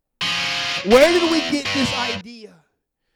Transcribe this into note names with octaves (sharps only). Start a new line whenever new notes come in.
F3 C#4
E2
G2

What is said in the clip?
Where did we get this idea